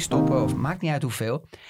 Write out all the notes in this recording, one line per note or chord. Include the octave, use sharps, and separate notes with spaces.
C3 D#3 A#3 D#4